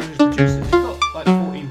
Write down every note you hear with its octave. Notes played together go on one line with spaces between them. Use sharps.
D4
C#3
F4
D6
F#3